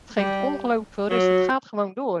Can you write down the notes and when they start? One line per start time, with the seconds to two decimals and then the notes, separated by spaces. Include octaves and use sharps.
0.18 G3
1.10 F#3